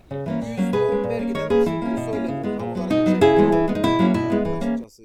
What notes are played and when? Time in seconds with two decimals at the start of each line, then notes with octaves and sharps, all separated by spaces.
0.11 C#3
0.26 E3 A#3 C#4
0.42 A#2
0.57 F#3 A#3 C#4
0.73 B2 G#4 B4
0.88 G#3 C#4
1.04 A#2
1.19 A#3 C#4
1.35 D#3 A#4 C#5
1.50 A#3 C#4 G#4 B4
1.66 E3 E4
1.82 A#3 C#4
1.97 B2
2.13 A#3 C#4
2.28 C#3
2.43 G#3 B3
2.59 A#2
2.75 F#3 B3
2.90 B2 D#4
3.06 F#3 B3
3.21 C#3 E4 G#4
3.37 E3 G#3 B3
3.52 E3
3.68 G#3 B3
3.75 D#4
3.83 B2 E4
3.99 F#3 A#3 C#4
4.14 B2 E4
4.30 G#3 B3
4.45 E3
4.61 A#3 C#4